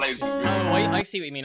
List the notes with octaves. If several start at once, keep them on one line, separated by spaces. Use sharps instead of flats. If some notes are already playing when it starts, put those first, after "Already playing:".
C#4
G#2
E3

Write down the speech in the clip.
Audience is really, Oh, I, I see what you mean.